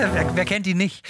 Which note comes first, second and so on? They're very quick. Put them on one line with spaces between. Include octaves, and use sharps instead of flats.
B2 G2 E2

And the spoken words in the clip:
wer, wer kennt ihn nicht?